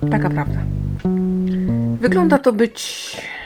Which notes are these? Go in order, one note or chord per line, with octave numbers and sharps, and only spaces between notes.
D3
G1
F#3
A#2
F#3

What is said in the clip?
Taka prawda. Wygląda to być